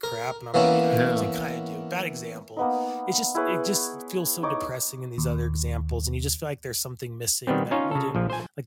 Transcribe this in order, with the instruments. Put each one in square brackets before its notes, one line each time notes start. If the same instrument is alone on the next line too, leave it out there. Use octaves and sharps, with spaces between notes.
[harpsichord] A#4
E3 A#3 B3 C#4 E4
[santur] A#3 B3 D#4
E4 G#4 B4 C#5
D#4 C#5 D#5 D6
[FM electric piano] D#2
[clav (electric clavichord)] D#3 G3 B3 C4
C#4 D#4 F4 C#5 F5
C#3 A4
A#1 F3
C5 G#5